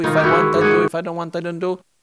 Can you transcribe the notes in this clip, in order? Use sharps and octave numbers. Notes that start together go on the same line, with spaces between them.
D#3 D#4 F4
G4
E4 F#4
G#3
G#2
F#4 G#4